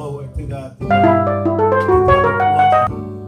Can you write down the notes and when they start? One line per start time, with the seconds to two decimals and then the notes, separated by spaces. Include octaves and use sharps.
0.91 F5
1.04 E4
1.27 D5
1.45 E4
1.59 A4
1.72 C5
1.89 F#4
2.08 C#5
2.24 A#4
2.40 F#5
2.59 F#5
2.72 D#5